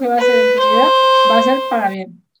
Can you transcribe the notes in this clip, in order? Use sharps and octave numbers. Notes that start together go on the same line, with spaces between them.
B4
C5